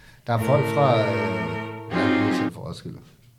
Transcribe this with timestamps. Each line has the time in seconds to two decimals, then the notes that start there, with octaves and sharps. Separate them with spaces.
0.37 A2 A3 A#4
1.91 F#3 C4 D#4 F4 G4 G#4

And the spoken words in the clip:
der er folk fra, øh, ja, nu er jeg selv for Roskilde.